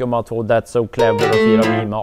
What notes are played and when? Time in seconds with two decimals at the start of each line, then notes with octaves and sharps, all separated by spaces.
0.99 A#4
1.19 D#3 F#4 G4
1.33 A3
1.62 A2 F3 E4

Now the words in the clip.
om att två That's So Clever och fyra Mima